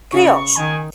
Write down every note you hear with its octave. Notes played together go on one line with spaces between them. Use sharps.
C#3 C#6
C#6
D#3 G#5